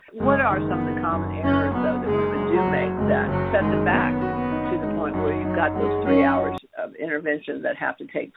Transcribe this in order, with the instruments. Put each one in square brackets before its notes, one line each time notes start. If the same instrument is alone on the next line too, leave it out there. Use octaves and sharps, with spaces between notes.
[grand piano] F#1 [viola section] G#3
[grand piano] D#3
[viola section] B3
[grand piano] D#3
F#2
[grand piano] F#1 [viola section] C#4
[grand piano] F#2 [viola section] B3
[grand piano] F#1 [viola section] G#3
[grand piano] F#2
[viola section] F#3
[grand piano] F#1
[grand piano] F#1 [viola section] G#3
[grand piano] F#1 [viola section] F#3
[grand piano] D#3 [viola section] G#3
[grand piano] F#3 [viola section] B3
[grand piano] F#4
[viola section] B3
[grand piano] D#4
[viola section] G#3 [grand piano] D#4
[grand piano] F#2 [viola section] F#3
[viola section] F#3 [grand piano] D#4
[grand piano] F#3 [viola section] G#3
[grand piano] F#3 [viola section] C#4
[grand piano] F#4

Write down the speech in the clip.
What are some of the common errors, though, that women do make that set them back to the point where you've got those three hours of intervention that have to take